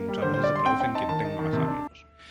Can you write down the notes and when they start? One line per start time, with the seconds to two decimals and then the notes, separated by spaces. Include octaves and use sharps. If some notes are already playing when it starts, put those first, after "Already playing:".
Already playing: A#3
0.08 G3
0.22 D3 C5
0.34 G3 C5
0.44 D5
0.52 G3 C6
0.65 C4 G5
0.80 C4 G5
0.95 D#4 A5
1.09 D#3 A5
1.24 D#4
1.39 D#3
1.53 C3
1.68 D4